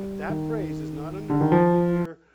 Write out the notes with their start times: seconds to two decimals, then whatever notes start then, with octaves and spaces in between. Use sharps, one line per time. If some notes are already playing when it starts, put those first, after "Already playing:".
Already playing: G3
0.29 D#3
1.30 D3
1.41 D#3
1.52 F3